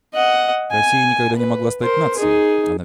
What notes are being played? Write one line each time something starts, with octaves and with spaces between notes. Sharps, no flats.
D#5 F#5
G#5
B4
A#4 C5
D#4 G#4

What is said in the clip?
Россия никогда не могла стать нацией, она